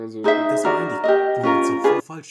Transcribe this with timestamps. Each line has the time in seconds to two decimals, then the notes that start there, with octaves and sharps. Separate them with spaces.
0.24 D#4 G#4 C5 E5
0.63 D4 F#4 A#4 D5
1.04 G4 A#4 D#5
1.43 C#4 F4 A#4
1.84 D4 F4 G#4 B4